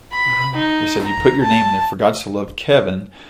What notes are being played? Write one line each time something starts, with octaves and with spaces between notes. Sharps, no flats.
B5
D#4
A#5
A5